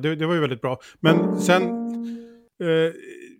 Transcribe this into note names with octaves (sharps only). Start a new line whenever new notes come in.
F#3 G#3 A3 D4 A#4
A#3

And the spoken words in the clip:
Det, det var ju väldigt bra. Men sen... Eh,